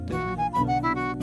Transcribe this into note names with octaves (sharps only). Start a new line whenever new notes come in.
F#4
G#5
B5
F#5
E4
F#4